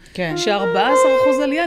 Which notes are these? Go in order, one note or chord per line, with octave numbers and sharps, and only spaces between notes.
F4
A#4
C5